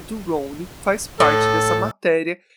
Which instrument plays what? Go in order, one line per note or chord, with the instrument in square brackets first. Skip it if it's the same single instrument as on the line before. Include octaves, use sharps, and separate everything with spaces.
[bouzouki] A2 [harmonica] A4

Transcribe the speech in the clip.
do Ron faz parte dessa matéria